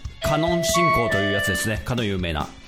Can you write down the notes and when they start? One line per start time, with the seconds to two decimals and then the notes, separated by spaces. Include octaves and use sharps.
0.22 E5
0.74 C#6
1.10 D5